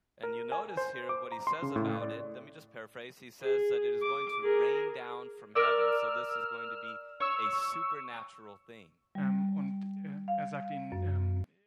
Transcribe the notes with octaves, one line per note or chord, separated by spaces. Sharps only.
A#4
G#5
C5
D6
A#5
C6
C#3
A2
D5
G#4
D6
G#4 A#4
A#4 D5 E6 F6
C#5 C#6 E6
G3
F5
F#2